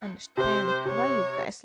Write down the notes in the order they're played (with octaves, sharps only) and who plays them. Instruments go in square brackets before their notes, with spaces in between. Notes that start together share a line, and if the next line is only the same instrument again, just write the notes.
[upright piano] C3 [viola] C5
[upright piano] C3 [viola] C#5